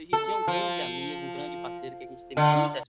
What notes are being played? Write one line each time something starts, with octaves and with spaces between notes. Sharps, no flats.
A4
F3
D3